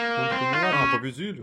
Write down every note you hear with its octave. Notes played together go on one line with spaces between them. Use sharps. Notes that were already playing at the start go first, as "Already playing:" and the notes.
Already playing: A#3
C4
F4
D#4
C#4